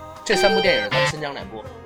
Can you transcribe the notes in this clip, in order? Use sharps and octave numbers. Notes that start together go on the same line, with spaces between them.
F#4 G5
A4
C5
D3 C5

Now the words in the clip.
这三部电影咱们先讲哪部？